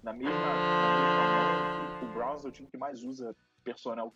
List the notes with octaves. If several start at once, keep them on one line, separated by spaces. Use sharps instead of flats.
D3 F3